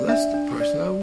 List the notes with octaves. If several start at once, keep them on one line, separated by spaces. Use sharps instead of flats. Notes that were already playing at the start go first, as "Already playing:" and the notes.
Already playing: D5
D4 E5
D4
D5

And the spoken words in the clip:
that's the person I was